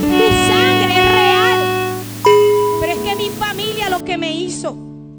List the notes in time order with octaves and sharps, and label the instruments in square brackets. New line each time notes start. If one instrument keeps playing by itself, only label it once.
[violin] F#4
F#4
[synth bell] G#4 B5